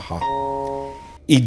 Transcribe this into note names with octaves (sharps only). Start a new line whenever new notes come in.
C#3 A#5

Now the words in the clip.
ja. Y